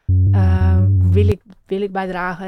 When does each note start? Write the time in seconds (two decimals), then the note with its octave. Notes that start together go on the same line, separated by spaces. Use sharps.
0.09 F#2
0.27 G2
0.44 F2
0.61 F2
0.78 G2
0.96 F#2